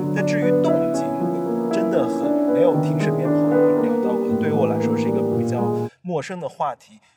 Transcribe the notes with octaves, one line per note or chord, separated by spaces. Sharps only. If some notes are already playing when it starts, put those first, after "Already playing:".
Already playing: D3 F#3 B3
D4
B3
E4
C#4
F3
A#3
E4
C#4
D4
B3
D#3
G#3
D4
B3
A#3
G3
A2
E3
A#3
G3
A#2
G#3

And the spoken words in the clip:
但至于冻精，我真的很没有听身边朋友聊到过，它对于我来说是一个比较陌生的话题。